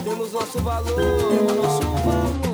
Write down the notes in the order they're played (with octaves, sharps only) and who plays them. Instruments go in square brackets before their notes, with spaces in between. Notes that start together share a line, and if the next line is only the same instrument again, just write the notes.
[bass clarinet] C2 [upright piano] F3 G6 G7 [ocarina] G#4
[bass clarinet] G#3 [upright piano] A3 B3
[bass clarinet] D3 [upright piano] F5
[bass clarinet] C#3
[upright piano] A2 B3 [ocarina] F4